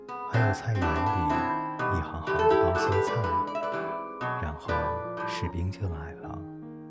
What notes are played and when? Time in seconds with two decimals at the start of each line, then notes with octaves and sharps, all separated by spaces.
0.09 B3
0.33 E2 D3 F#3 A3 C4
0.75 C4
0.81 F#2 E3 G3 B3 D4
0.96 C4
1.06 B3 D4
1.29 B2 F#3 C4 E4
1.79 B2 G3
2.27 A2 E3 G3 G4
2.39 A4
2.50 E4 G4
2.75 A2 G3 F#4 A4
2.87 C5
2.92 G4 B4
3.07 B4 D5
3.24 G2 E3 B4
3.47 D5
3.55 E5
3.63 B4 D5
3.72 F#2 E3 G3
4.21 B2 F#3
4.68 A2 G3 B4 D5
5.17 A2 G3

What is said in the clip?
还有菜园里一行行的包心菜。然后士兵就来了，